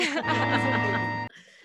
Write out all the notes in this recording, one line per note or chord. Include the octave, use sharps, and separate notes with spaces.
E2 A2 D4 A#5